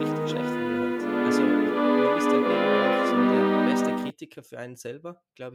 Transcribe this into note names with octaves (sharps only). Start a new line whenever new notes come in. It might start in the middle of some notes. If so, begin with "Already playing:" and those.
Already playing: D#3 G#3 B3 D#4
B3 F4 B4
D3 G#3 B3 D4 F4
B3 D4 G#4 B4 D5
G#3 C4 F4 B4 D5
G3 B3 D#4 G4